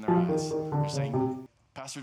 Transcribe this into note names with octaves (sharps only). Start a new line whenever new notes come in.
F3
D#3
D#3
D3
C#3
C3